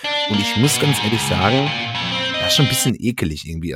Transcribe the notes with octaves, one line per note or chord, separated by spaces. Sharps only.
D4
A#3
B2
G#2
G#2
C#2
C3
A#2
F2
C4
D#5
C4